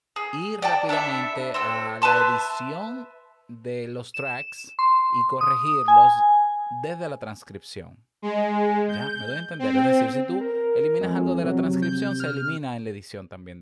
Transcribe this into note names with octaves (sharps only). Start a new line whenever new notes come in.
G#4
D5 G5 A5
D4 E4 A4 E5
C4 A4 E6
B4 E5 A5 C6
E7
C6
D#6
G#5
G#3
G6
C4
A#4
F2 G#3
C3 F#3
G6
F6